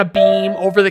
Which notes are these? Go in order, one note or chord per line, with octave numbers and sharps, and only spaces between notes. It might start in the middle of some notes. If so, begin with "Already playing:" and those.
D5 E5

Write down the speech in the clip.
a beam over the